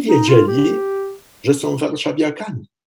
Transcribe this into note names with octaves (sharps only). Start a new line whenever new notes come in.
D#4
F4
G4